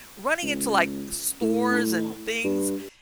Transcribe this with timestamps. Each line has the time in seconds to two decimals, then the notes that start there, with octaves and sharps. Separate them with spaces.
0.43 C#2
1.41 A2
2.45 G2